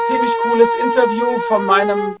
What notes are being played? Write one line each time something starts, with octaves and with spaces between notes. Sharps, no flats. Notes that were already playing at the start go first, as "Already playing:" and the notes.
Already playing: A#4
G#4